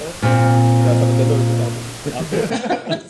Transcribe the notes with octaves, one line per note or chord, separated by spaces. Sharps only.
A#2 C4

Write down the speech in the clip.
Hein? Ça, ça va te donner un jeu tantôt.